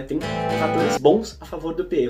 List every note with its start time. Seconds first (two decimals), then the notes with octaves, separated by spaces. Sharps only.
0.21 A2 E3 G3 C4
0.49 A2 G3 B3
0.78 D3 G3 D4 F4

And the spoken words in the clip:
Tem fatores bons a favor do PE.